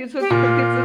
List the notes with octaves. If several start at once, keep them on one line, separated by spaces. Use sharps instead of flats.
G4
A#2 F4